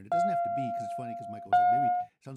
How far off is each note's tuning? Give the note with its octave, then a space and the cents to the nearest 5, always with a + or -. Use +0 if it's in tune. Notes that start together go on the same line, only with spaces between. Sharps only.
F5 -20
F5 +45